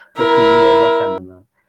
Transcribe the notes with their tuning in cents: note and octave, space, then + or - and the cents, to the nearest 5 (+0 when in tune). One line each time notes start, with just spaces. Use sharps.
E4 +0 A#4 +20